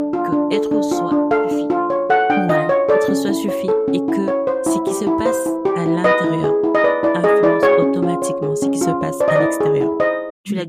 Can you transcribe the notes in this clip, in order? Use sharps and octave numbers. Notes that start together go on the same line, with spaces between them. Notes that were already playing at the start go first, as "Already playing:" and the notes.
Already playing: D4
F4
D4
A4
D4
F4
D4
A4 F5
D4
F4
C#5
A4 F#5
D4 G5
F4 D#5
C#5
A4 D5
C#4
E4
C#5
A4
C#4
E4
C#5
C5
E4
G4
E4
C5
E4
G4
E4
B4 D#5
E4
G#4
E4
D#5
B4 D5
E4 D5
G#4 D#5
E4 D5
G#4 C#5
C#4
F4
C#5
G#4
C#4
F4
C#5
C5 D5
D#5
E4 D5
G#4
E4
C5 D#5